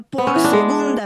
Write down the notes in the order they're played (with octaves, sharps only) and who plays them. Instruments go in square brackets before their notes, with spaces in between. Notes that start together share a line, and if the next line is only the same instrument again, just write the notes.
[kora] B3
C#4
E3
D4
G#3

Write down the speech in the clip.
por segunda